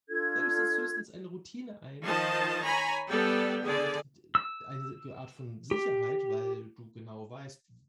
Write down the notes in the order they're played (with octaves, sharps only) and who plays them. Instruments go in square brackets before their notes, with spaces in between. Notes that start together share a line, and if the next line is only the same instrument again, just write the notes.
[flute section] D4 F4 A4 G#6
[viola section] D#3 F3 C5 D#5 A5
C#5 G#5 A#5 B5
G3 B3 A4 D5 G5
D3 G#4 D5
[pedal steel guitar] E6
G4